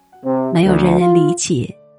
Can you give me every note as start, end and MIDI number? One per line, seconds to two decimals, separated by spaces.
0.24 0.52 48
0.64 0.96 38
1.00 1.32 65